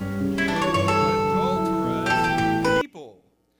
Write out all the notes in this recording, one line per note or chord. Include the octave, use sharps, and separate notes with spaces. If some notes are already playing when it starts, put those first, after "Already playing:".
Already playing: G2 G3 C#4
C#3
E4
E3 D4
D5
C#5
G2 C#5
A4
D3
F#3
E4
B2
G4
A1 A4
G4
A2 G4
D4 B4